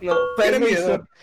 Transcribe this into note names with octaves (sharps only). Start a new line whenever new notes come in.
B4 C#6